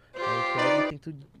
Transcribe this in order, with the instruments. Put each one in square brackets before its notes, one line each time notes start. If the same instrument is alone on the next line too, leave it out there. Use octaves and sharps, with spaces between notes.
[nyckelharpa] F4 G4 [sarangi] C5
[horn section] D#4 B4 D5